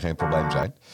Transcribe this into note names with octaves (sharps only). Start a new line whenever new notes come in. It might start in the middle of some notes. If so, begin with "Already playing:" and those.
D3 F3 A#3 F#4